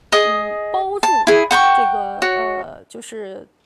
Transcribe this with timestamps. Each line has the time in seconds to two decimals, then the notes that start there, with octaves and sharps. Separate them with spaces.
0.12 G#4 D#5 D#6
1.03 A5
1.27 E4 G#4
1.51 F#5 G5 A#5 C#6
2.22 F#4 C#5